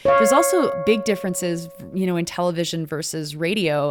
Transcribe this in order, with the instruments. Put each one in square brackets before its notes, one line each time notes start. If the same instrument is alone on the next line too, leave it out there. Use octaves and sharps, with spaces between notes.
[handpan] C#5 F5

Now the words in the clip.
there's also big differences, you know, in television versus radio.